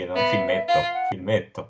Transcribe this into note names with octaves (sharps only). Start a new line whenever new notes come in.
B3 E5
F4 F5
F#5